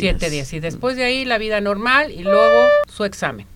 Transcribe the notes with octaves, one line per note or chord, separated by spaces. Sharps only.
D5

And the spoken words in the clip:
Siete días. Y después de ahí la vida normal y luego su examen.